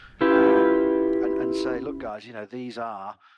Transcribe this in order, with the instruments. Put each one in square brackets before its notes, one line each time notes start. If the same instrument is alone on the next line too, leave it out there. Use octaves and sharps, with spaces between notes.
[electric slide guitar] C#4 E4 F4 G4 B4